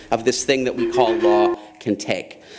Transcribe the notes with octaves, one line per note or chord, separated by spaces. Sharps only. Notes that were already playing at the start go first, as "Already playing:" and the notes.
F4
F#4
F4
F4